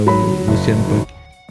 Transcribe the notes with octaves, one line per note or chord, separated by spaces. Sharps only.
F#3 B5
F#1
D#3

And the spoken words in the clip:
O, o CM Punk.